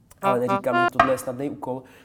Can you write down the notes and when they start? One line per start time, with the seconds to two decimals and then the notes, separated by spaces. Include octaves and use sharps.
0.24 G3
0.48 G3
0.73 F4